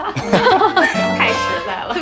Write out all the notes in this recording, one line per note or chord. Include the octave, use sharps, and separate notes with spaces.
G#3 A#3 A#4 C7 C#7
A#2 G4 G#4
G2 F#3 A3 A#3 E5 A5
C5 C#6 E6 G#6